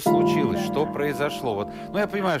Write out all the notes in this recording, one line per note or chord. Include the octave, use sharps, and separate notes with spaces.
G#1 G2 A3 F4 F5 B5